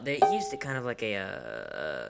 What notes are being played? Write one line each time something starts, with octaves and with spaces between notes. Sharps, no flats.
G#4 G5